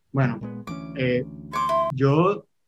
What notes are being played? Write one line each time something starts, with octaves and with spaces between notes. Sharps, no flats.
B2 G3
A#2 G#3 B3
D2 E3 C#4 D6
C#5 C6 D6
E4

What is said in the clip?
Bueno, eh, yo